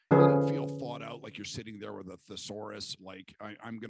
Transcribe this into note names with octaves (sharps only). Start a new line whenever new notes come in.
D3 F3 C#4 G#4 B4